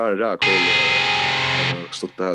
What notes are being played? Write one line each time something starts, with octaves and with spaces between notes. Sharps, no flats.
C3 G#4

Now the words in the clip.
var rätt cool en och stod där